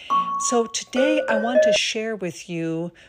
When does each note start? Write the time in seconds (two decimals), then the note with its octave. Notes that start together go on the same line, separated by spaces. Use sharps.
0.10 C#6
0.96 C5
1.29 C#5
1.55 D#5